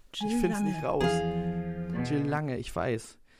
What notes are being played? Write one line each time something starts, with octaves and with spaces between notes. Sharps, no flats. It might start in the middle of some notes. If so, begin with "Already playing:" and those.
G#5
E2 F3 G#4 F5
B2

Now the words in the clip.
Jill ich finde es nicht raus. Jill Lange, ich weiß.